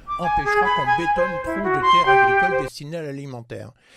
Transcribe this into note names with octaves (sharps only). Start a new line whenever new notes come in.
D6
G#5
G#4
B5
G#5
C5
E4
F#4
C6
G4
C5